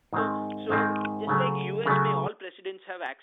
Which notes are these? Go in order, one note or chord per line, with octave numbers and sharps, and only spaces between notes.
G#2 D#3 G#3 C4
G#2 D#3 G#3 C4
C#3 F#3 A3
C#3 F#3 A3